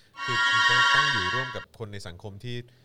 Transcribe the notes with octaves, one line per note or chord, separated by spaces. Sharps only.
B5 C#6 F6 G6 G#6 A#6